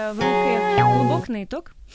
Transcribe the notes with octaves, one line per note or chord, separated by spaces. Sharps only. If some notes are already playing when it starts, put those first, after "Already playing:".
F#3 G#4
B2 G#5